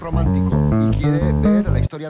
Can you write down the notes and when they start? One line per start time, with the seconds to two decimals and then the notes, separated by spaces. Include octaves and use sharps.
0.13 C2
0.26 F#2
0.52 D2
0.72 A2
0.90 G#1
1.04 D3
1.22 D2
1.45 G#3
1.67 G1